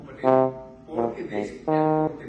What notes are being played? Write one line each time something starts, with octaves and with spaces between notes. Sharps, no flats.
C3
A#2
G#2
D#3